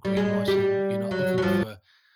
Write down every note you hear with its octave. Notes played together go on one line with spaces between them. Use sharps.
G3
G#3
G3
F#3
F#3
F3